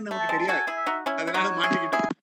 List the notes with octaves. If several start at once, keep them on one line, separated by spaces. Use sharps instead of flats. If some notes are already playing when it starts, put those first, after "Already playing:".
A3
A5
G#3 C4
A5
F#4 A4 G#5
E4 G#4
E5
D#4 F#4
C#4 E4
E4
D#4 F#4 C#5
E4 G#4
E4 G#4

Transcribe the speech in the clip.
நமக்கு தெரியாது. அதனால மாட்டிக்கிட்டோம்.